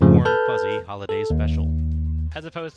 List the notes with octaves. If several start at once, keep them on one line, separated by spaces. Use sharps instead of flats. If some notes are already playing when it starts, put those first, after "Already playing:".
F2 G#2 C#3 F3 A3
A4 B4 A5 F6 G6
A4
D#2